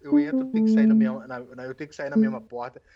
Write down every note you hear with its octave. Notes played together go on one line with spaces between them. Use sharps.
D4
C4
A3
A3